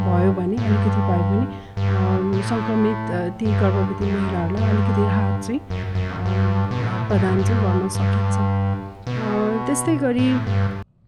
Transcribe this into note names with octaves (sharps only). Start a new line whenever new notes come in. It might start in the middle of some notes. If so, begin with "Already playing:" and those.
Already playing: G2
A2
G2
G2
A2
G2
F#2
G2
F#2
F#2
G2
B2
A2
G2
A2
G2
G2
G2
B2
A2
G2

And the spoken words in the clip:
भयो भने अलिकति भए पनि सङ्क्रमित ती गर्भवती महिलाहरूलाई अलिकति राहत चाहिँ प्रदान चाहिँ गर्न सकिन्छ। त्यस्तै गरी